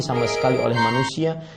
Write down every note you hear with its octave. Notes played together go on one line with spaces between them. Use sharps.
G#4 A#4 D#5 E5 D7
A#5 C6 C#6 G6 C7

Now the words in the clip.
sama sekali oleh manusia,